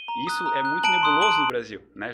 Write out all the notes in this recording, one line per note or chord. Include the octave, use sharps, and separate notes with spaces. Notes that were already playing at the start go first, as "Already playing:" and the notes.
Already playing: D#7 G7
A#5
D#6 F#6
A#5
F#6
A5 D7 F#7
C6 D#6 F#6
A5 D7 F#7